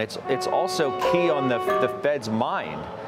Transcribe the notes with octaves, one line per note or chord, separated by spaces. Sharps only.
F#4
C5 B5 C6
G4 D#5 D6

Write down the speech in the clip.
It's it's also key on the the Fed's mind.